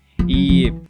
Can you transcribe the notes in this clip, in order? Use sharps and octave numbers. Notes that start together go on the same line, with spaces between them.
F3
F#3
F3
E3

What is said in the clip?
E